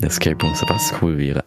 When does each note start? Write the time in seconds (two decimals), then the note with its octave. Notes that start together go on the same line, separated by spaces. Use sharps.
0.06 F2 G3 F#5
0.40 D#2 D3 D#3 A#5